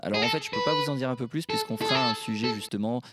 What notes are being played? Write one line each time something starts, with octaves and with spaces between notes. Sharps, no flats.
G#4
A4
B4
A4
A4
G#4
A4
A4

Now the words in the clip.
Alors en fait, je peux pas vous en dire un peu plus puisqu'on fera un sujet justement.